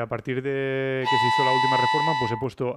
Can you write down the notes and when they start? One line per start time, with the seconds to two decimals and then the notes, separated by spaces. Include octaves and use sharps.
1.03 A5 B5